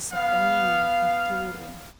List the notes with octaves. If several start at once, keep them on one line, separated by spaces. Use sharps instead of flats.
B3 F5